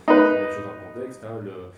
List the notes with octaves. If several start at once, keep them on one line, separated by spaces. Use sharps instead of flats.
D#4 B4